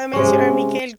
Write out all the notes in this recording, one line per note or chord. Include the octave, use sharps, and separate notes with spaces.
C3 G#3 C#4